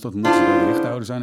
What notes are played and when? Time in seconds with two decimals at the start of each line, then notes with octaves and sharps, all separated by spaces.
0.25 C#3 B3 D4 E4 F4 C5 A5